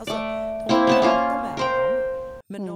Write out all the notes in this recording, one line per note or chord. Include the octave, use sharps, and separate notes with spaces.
A3 D5
A#3 C4 E4
A3 B3 A5
A#3 C#4 F4
A#4 C5 G5